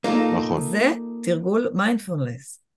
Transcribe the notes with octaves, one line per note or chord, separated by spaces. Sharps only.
A#3 D#4 F4 A4